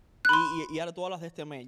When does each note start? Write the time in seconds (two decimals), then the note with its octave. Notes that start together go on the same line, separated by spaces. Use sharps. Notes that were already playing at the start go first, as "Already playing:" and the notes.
0.25 F#6
0.29 B5
0.33 C6